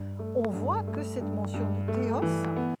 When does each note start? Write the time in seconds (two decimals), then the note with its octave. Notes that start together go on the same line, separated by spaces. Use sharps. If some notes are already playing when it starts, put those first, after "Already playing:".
Already playing: G2
0.19 A3
0.53 G2
0.87 A3
1.21 G2
1.54 G2
1.88 A3
2.22 E3
2.56 B3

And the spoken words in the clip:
on voit que cette mention de théos